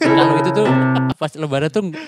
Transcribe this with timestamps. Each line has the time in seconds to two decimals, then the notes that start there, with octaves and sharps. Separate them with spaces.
0.04 C#3 E4 A4 A#4
0.65 C3 A5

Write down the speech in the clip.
kalau itu tuh pas lebaran tuh